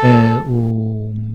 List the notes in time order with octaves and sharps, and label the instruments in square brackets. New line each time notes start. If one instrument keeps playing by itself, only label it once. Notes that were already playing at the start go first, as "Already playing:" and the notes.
Already playing: [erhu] A4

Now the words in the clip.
o